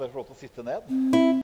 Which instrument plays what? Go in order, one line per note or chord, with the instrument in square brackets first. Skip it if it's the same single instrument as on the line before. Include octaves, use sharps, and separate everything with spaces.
[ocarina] C4
[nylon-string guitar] E4